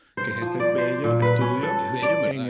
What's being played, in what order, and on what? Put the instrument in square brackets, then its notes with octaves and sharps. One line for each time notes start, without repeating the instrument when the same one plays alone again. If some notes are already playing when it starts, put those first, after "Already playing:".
[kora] C5
F3
D5
C5
A#2
B4
C#4
A4
D5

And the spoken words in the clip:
que es este bello estudio Es bello, en en verdad.